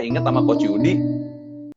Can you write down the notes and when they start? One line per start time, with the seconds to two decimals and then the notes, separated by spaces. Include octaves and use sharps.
0.10 B2 E4
0.34 D4
0.53 D4
0.56 D#4
0.80 B2 D4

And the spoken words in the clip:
Inget sama Coach Yudi